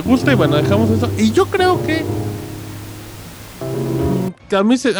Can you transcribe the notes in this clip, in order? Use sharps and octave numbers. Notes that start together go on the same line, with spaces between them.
F2 G#2
G#2 C3
C3 E3
G#2 C3
G2 A#2
F2 G#2
G2
F2 G#2
A#2 C#3
G2 A#2
F2 G#2
C3 E3
A#2 C#3
C3 E3
A#2 C#3
C3